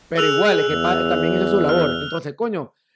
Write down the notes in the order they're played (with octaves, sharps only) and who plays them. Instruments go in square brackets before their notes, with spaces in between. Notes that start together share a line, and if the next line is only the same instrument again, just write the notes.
[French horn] G#4 [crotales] E6 F#6 F7
[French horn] E2
[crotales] F6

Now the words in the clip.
Pero igual, el Kepa también hizo su labor. Entonces, coño,